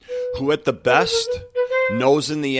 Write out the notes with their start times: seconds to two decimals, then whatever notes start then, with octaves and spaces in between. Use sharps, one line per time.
0.08 B4
0.85 B4
0.96 A#4
1.11 A#4
1.26 B4
1.55 B4
1.70 C5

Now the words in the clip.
who at the best knows in the